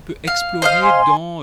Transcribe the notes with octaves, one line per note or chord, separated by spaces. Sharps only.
F5
C5 D#5 F5
G#5 C6